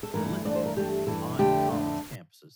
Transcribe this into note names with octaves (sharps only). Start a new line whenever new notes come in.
A4
G2 E3 A3 A#4
G2 E3 A3 D5
C5
A#4
G2 E3 A3 G4
G2 E3 A3 A4
F2 D3 A3 G4
F2 D3 A3